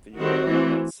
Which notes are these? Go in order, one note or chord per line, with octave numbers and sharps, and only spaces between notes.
D#3 G3 C4 F#4
E3 A3 C4